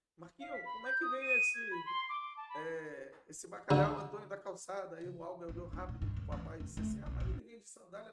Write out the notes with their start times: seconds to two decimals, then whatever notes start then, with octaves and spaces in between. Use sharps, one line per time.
0.41 F5
0.53 B6
0.65 B5
0.85 G6
1.02 D#6
1.21 D#7
1.54 G#6
1.71 B5
1.86 C6
2.09 D6
2.37 A5
2.49 B5
3.71 D2 D3
5.49 A1
5.73 D4
5.89 A#2
6.02 G2
6.17 D#2
6.32 E3
6.45 A2
6.60 F2
6.77 A3
6.91 C#3
7.06 B1
7.20 A1